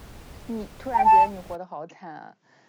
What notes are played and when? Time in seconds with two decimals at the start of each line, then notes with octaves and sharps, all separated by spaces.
0.93 A#5
0.99 G5
1.04 A5